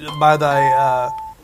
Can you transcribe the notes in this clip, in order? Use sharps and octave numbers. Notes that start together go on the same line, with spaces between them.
C6
A5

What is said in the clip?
by thy uh,